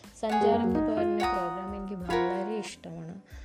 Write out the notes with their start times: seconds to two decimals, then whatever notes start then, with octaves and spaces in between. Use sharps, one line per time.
0.29 G#4 C#5 F#5
0.41 G#3
0.52 A#3
0.64 F#3
0.75 D#4
0.97 F4
1.20 C#5 F#5 A#5 D#6
2.09 F4 A#4 C#5 F#5 B5